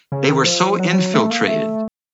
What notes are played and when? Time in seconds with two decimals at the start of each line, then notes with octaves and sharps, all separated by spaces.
0.12 C#3
0.29 D#3
0.46 F3
0.79 F#3
0.88 F3
0.95 F#3
1.14 A3
1.30 A#3
1.48 A3